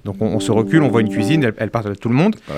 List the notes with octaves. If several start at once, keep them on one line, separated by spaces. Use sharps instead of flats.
G3
D4 G4
G3
D4 G4
G3
D4 G4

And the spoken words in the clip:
Donc on, se recule, on voit une cuisine, elle, elle part à tout le monde.